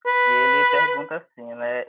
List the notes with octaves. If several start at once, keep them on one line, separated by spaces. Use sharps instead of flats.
B4